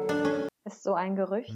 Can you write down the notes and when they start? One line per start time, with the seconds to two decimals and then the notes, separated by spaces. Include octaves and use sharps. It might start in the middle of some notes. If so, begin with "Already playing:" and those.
Already playing: D3 F#3 A#3 A4
0.09 D4
0.25 C#4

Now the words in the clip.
Ist so ein Gerücht.